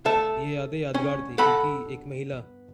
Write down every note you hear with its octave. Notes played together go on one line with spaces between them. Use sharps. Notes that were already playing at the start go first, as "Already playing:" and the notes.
A4 E5
C#4
A4 F#5 B5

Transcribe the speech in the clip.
ये यादें यादगार थी क्योंकि एक महिला